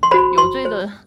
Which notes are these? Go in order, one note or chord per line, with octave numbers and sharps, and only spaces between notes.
C6
F#4 C5 B5
C6
C5